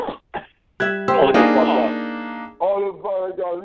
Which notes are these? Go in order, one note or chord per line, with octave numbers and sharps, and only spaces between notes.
G3 E5 F#6 G#6
G4 C5 E6
A#3 D4 D#4 G#4 D#5 F5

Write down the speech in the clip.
going the fuck far. up. Oh, the up.